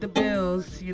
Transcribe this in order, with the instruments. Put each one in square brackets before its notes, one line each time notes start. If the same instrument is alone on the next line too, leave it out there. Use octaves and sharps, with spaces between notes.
[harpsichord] G#3 C4 D4 A4 D5 D#5